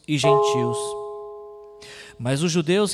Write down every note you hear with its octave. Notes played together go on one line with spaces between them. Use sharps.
G#4 E5 G#5 C6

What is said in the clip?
e gentios. Mas os judeus